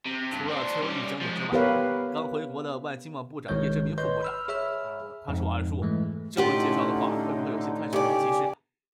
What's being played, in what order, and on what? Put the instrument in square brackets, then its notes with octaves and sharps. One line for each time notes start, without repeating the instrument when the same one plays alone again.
[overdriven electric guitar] C3
G2
D4 C5
G3 C#4
F3 G#3
[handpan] B3 G4 A#4 B4 C#5 F5
[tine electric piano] G#1 D#3 G#3 C#5 G6
B4 C#5 D#5 C6 G6
B5 E6 F6
G#4 C#5 E5 B5 E6 F6
F2 G#2
E3 G#3 A3
[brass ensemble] A2 D3 D#4 [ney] C#4 [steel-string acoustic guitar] F4 G4 F#5
[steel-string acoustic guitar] C#3 D5 [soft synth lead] G4 [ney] G#5